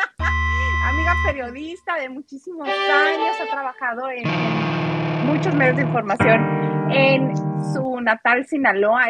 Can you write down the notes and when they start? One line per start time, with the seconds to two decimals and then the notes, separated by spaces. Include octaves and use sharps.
0.19 D#2 C6 B6
2.67 G4 D5
3.20 A4
4.25 D#3 F3
6.20 D3 D#3 G3 A#3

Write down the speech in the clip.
amiga periodista de muchísimos años, ha trabajado en, en muchos medios de información en su natal Sinaloa.